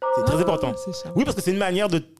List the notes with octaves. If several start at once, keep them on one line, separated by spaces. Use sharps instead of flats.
C5 A#5 D6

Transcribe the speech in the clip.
C'est très Ah, important. Oui, parce que c'est une manière de